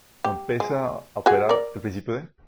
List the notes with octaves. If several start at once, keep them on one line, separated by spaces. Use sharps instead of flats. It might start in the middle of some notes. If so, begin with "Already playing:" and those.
G4
G#3
F#4 G#4
A#4 D5